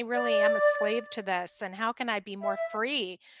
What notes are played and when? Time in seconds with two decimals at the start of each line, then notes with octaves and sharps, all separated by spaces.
0.14 D5
2.41 E5
2.55 E5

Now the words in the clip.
really am a slave to this and how can i be more free